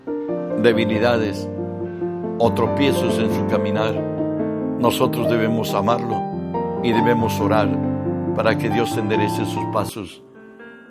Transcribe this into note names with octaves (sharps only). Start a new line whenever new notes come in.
D4 A#4
F3 D5
D4 C5
G2 C5
G2 C5
D4
A#3
F3
F3
F3
A3
G2
G2 D5
F3
C5
A3
G2
A3 C5
D#3
D#4
D#4
A3
C4
D#4
D#3
D5
D#3 D#5
G3
G3
G3
G3 G5
F2
A#3 A#5
G3
A#5
D3 A5
G2
D3
C4
C4
F3
F3
D3
D4 G5
A2
F3 A5
D4
A2 A#5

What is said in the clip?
debilidades o tropiezos en su caminar, nosotros debemos amarlo y debemos orar para que Dios enderece sus pasos.